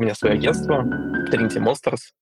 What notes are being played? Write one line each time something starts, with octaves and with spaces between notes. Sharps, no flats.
D2 F#6
F#6
F#3
F#6
C#3
F#6
F3 G6
F#6